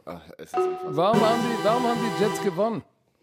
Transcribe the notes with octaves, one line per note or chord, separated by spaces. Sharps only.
F#4 F#5
E3 G#3 G4 G#4 B5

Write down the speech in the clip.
Ach, es ist unfassbar. Warum haben, die, warum haben die Jets gewonnen?